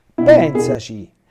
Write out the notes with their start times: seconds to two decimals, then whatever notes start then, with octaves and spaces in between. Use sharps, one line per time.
0.18 B2 E4
0.54 B2 G#4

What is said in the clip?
pensaci,